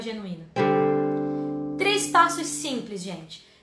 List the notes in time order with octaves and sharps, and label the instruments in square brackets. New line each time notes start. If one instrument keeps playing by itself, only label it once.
[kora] D3 G3 C4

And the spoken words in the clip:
genuína. Três passos simples, gente.